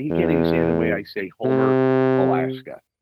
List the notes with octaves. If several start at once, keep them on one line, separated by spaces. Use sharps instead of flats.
E2
C3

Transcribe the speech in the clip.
He can't even stand the way I say Homer, Alaska.